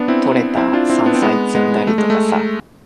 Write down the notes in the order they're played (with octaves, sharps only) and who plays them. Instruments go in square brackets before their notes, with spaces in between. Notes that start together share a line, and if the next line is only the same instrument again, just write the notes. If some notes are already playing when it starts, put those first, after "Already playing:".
Already playing: [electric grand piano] B3 D4
C4 E4
C4 E4
E4
D4 F4
C4 E4
B3 D4
C4
G#3 B3
G#3 B3
A3
G#3
A3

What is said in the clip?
採れた山菜摘んだりとかさ